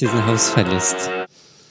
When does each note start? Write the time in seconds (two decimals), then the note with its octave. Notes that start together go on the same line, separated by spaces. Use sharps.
0.06 E4 F4 G4 A4 A#4 C5
0.65 F#3 A#4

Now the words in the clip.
diesen Haus verlässt.